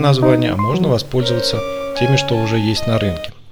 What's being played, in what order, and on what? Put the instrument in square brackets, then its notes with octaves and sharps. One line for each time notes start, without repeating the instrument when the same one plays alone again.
[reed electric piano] C#3
D#4
C6
F#3
[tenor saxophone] C#4 [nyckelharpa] A#4 C5
[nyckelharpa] D6
G#5
G#5 A5
D#5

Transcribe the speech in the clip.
название, а можно воспользоваться теми, что уже есть на рынке.